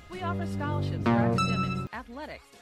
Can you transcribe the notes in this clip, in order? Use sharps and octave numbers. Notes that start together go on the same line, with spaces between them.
G2
G1 G2
C2 F#2 A#2
E6